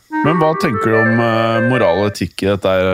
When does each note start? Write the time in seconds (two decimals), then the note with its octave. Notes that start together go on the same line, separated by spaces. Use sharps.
0.13 D#4
0.25 G4
0.33 F#4
0.53 G4
0.73 A4
0.93 D5
1.06 C5
1.13 D5
1.33 D5
1.54 C5
1.74 D5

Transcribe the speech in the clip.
Men hva tenker du om eh, moral og etikk i dette